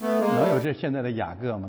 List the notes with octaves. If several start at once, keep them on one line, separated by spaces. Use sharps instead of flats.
A3 B3
G#3 A#3
G3 A3